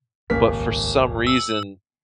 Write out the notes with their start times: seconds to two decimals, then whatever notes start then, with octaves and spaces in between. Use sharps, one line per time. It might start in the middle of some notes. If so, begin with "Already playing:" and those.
0.30 D#1 G#1 C#2 A#3 F6 B6
1.27 E6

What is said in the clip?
But for some reason,